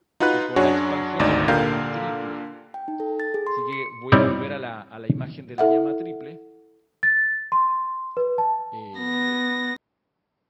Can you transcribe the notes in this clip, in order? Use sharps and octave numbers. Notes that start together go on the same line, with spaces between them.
D#4 F4 F#4 B4 F#6
F#2 F#3 D4 F#4 G#4 C#5
G#1 D2 D#4 D5
A#2 D3 G4 A#4 F5 G6
G5
D#4
A4
A6
G#4
C6
C6
C#7
G3 C4 D#4 E4 C#5 D5
E4 A4 E5 F#5
A6
C6
B4
A5
B3 A#6